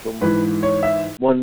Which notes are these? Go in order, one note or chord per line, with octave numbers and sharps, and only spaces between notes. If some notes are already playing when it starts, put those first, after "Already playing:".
G#2 E3 B4
C#5
E5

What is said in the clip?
from one